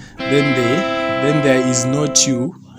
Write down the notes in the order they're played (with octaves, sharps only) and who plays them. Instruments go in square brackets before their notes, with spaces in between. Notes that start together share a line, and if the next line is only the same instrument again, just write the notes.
[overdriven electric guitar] C4 [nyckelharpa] E4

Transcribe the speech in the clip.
then they then there is not you